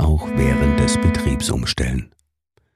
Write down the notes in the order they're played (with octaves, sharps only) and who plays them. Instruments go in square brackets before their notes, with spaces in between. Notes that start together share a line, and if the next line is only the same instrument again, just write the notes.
[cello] A3 B3